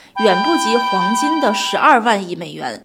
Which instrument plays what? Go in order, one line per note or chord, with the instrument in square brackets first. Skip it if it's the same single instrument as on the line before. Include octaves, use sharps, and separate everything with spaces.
[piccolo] G5 [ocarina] B5